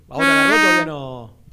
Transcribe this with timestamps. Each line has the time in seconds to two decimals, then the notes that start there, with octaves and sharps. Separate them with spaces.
0.19 C#4
0.52 D#4